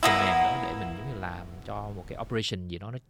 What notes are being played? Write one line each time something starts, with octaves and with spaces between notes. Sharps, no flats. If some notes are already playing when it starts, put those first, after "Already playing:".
A#3 B3 E4